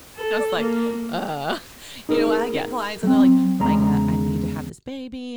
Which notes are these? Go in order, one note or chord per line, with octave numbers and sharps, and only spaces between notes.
A4
A#3
D#4 G#4 A#4 B4
F#3 C4
E2 C#3 G#3 A#5